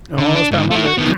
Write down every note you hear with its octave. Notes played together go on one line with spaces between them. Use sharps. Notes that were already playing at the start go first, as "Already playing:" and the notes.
D3
D4
G#2 D3
A3 E4
F#4
D#3 B3